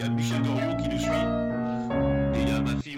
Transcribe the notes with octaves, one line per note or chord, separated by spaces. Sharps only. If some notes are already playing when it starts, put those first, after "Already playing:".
Already playing: A#2
C#4 D#5
E5
A#1
E5
A#3 D#5
B2
C#2 C#5
C#2